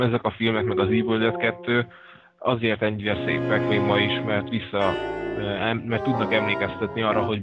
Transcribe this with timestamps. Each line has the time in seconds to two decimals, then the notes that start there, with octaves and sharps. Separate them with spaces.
0.55 F#4
1.19 F3
3.06 B2 F3 G#3 C#4
4.81 A1 D4 F4 F#4 G#4 D#5 G5
5.89 G#3 G4
6.12 G2 F#3 G3 C4 C#4
6.28 C3 E4 A#4 A#5
6.62 F#2
6.83 C#3
7.08 F2 B2 D4 F4